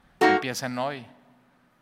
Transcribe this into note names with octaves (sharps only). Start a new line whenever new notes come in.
A#3 D#4 F#4 A4